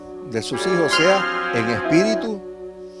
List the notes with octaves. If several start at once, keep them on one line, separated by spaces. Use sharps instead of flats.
A2 G3 G#5
F3 C4 C6 F6
E4